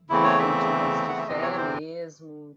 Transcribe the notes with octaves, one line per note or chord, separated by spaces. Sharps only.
E2 C#3 E3 A3 C4 E4
C#5
E5
F#5
E5
E2 C3 E3 C4 D#5
C#5
C#5
C5